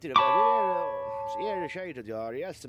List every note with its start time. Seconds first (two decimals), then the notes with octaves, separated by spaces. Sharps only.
0.16 C#5 A5 B5 C#6 D6